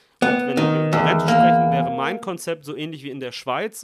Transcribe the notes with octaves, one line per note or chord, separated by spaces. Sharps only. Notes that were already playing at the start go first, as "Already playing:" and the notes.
B3
D#3
E2
A#3